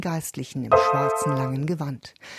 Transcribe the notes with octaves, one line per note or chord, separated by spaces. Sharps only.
A4 C5 E5 F5 D#6